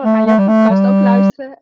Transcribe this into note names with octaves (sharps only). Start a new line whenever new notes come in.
A3
A3
G3
A3
G3